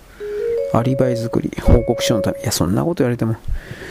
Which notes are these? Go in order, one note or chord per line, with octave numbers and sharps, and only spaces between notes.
G#4
A#4
C#5
C#5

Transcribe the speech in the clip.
アリバイ作り、報告書のため。いや、そんなこと言われても。